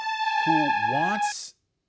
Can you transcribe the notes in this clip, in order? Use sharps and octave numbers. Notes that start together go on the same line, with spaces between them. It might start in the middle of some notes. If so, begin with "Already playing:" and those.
Already playing: A5
G#5
G#5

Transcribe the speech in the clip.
who wants